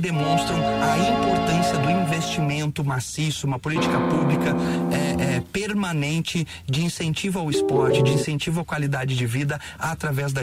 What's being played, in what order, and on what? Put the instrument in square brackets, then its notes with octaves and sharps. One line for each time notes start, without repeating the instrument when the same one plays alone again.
[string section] A1 A3 C#4 F5
[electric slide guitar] F3 B3 C4
[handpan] D#4 G4
B3 F#4 A4
C3 D#3 A4 B4 C#5 D5
A#3